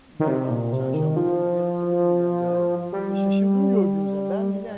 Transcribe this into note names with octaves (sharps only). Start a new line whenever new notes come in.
D#3
C3
A#2
C3
D#3
F3
G3